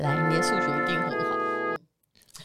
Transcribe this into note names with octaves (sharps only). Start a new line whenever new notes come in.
D3 F3 B3 F4 A4
B2 A3 E4 G#4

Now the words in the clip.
来，你的数学一定很好。嗯，